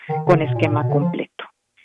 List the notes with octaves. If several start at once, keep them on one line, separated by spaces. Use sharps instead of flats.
D#3
D3
B2
A#2
A#2
B2
D3
F3